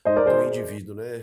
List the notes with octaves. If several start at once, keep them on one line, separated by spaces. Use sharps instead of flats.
G#2 C5 D#5
A#4 D5
D#3 G#4 C5